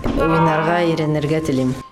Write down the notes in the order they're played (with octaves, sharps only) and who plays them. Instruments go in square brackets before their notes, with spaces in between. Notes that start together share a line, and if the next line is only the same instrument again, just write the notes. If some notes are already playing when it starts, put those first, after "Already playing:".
[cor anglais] C#4
G3
D#4
G#3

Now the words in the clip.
уйнарга өйрәнергә телим.